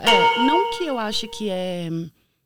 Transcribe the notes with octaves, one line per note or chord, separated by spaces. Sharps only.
A#4 A#5 C#7 F#7